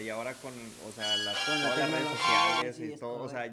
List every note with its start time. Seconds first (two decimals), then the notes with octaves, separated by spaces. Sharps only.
1.00 F#6 G#6
1.33 G5 F6 G#6
1.75 A#4
2.17 F5 G5 A5 C6 C#6 F6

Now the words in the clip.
Y ahora con, o sea, la, Con la las redes sociales y todo, o sea,